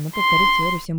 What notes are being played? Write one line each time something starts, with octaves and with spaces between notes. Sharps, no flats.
C6